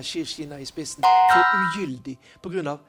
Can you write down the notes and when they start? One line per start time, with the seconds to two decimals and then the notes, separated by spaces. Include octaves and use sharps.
1.03 F#5 A#5 C6
1.29 B5 E6 F6 G6 A#6